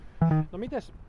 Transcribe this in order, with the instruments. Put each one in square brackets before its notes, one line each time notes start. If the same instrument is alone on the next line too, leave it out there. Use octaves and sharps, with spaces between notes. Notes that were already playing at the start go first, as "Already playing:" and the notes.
[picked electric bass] E3
D#3